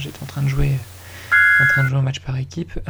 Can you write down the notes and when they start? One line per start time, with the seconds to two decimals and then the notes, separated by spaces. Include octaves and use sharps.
1.32 F6 F#6 G#6 C7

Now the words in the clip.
J'étais en train de jouer, en train de jouer un match par équipe.